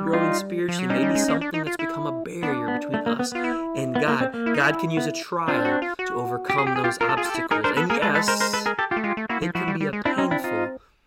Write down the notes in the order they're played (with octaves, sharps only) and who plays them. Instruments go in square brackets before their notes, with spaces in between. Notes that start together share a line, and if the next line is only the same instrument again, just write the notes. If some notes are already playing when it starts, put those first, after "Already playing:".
Already playing: [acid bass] G3
[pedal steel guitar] D#4 F4
[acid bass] F3
F#3
[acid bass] G3 [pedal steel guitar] C#4 D#4
[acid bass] G3
G#3
A#3
D4
D#4
F4
E4
[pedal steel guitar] B3 [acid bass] D4
[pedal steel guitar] B3
A3
A#3
B3
[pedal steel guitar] B3 [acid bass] F4
[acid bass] E4
[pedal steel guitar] B3
A#3
C4
A#3
[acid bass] E4
D#4
E4
[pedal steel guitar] B3
[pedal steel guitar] C4 D4 [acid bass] F4
[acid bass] F#4
F4
F#4
[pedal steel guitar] G4
G#4
G4
G#4
F4 G4
[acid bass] F4 [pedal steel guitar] A#4
[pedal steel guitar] A4
[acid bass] F4 [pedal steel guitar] G#4
[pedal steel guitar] G4 A4
[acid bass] E4
[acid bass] D#4 [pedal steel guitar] G#4 A#4
[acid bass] D4 [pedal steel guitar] A#4 C5
[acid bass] B3 [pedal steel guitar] A4 B4
[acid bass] A#3 [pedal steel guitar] G#4 A#4
[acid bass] G#3 [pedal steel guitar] A4 B4
[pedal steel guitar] A4 B4
A#4 C5
A#4 C5
A4 B4
G#4 A#4
G4 A4
F4 G4
[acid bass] A3
[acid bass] G#3 [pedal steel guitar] F4 G4
[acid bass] A3
[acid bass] A#3 [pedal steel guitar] E4 F#4
[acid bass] F3
[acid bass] F3 [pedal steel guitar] E4 F#4
[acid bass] G3
G3
G#3
[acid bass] C4 [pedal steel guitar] D4 E4
[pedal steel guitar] C#4 D#4
D4 E4
D#4 F4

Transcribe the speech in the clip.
growing spiritually, maybe something that's become a barrier between us and God. God can use a trial to overcome those obstacles. And yes, it can be a painful